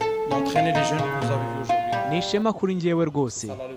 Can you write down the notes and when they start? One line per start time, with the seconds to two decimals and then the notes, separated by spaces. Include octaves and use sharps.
0.01 A4
0.31 C#4
0.56 F4
0.75 D#4
0.99 C#3
1.22 A#2
1.69 F4
1.92 G3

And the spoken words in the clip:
D'entraîner les jeunes que vous avez vus aujourd'hui. dans- ni ishema kuri njyewe rwose